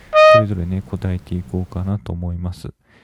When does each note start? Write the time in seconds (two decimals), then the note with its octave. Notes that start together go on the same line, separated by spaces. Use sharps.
0.14 D#5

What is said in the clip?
それぞれね答えていこうかなと思います